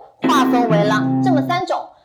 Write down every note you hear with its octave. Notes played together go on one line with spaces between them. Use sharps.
A3 C4 E4 F#4
E3 F4
C3